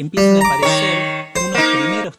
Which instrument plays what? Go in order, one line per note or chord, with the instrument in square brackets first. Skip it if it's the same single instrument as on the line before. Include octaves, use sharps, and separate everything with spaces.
[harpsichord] G3
A#5 D6
[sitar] D#3 C#5
[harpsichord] C5
[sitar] A#3 D#4